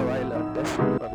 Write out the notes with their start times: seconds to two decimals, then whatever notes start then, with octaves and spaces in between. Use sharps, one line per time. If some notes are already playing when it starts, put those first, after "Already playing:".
Already playing: A2 F3 A3 C4
0.35 D#4
0.57 D#4
0.78 C3 D#3 G#3 B3 D#4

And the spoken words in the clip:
வாயில வந்து அது